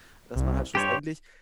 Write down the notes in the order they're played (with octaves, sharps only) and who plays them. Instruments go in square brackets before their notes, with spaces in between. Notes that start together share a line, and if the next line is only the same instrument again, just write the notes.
[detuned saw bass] C2
[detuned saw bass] G2 [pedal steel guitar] G4 C5 C#5